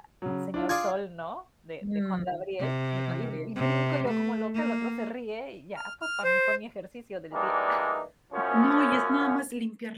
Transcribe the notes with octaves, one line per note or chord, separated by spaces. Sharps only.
C#3 F#3
D4 E4 F4
F4 G#4 D5 G#6
C3
C3
A3
A#3
F6
F6
C5
E3 G3 G#3 A#3 D4 D#4
F#2 F3 C#4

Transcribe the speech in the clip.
Señor Sol, ¿no? De, Juan mm, Gabriel. y, brinco yo como loca, el otro se ríe y ya, pues para mí fue mi ejercicio del día. No, y es nada más limpiar